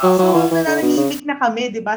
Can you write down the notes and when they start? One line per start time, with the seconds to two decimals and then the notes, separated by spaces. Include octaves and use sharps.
0.03 F#3
0.19 F#3
0.34 E3
0.51 E3
0.67 D3
0.82 B2
0.97 C#3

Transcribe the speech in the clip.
Oo. So, nananahimik na kami, di ba?